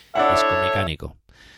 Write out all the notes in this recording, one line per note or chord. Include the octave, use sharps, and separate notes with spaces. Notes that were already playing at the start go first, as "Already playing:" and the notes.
D4 E4 A4 C#5 E5 F#5